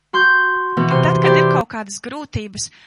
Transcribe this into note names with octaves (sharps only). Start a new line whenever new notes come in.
F#4 C6 G6
B2 E3 B3
C3 C6
E4 G4 C5 D5